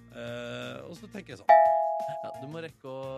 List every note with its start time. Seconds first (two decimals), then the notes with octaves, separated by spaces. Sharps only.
1.49 E5 F5 G#5